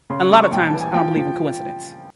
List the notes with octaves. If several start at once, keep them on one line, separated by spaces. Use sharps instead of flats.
C#3 C6
C#6
G3 D6
C#6
A#1 G5
A5
E3
G#5
F3 G5
F3